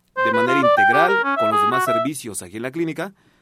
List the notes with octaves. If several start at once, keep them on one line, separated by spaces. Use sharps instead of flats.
C5
B4
F4
D5
G5
G4
A#4
C#4
E5
G#4
F#4
E5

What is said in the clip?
de manera integral con los demás servicios aquí en la clínica